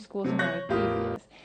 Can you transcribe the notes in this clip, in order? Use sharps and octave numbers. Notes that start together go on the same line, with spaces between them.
C3 F#3 A3
C#5 C#6 F#6 G6 A#6
A1 E2 F4 G4 A#4 D#6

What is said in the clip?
skool se narratief wees.